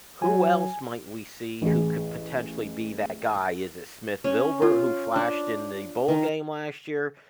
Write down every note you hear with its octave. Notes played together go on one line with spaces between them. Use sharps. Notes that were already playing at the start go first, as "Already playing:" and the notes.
F#3 G#5
A1 G#4
C#4
F4
D4
D#3